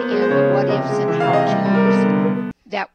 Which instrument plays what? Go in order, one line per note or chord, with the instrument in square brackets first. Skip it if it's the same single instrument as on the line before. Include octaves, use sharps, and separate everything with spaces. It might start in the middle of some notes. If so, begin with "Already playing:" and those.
Already playing: [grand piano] A#3 B3 C5
G#3
C5
C#3 C#5
F3
C3 D#5
G#3
E3 E5
F5
C3
D#5
G3
G3
A#4
B3 A4
D3
B3